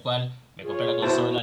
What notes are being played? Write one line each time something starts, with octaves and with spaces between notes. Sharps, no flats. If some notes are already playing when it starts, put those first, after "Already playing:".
F4 G#4 C#5
B3 E4 F#4 C5 A5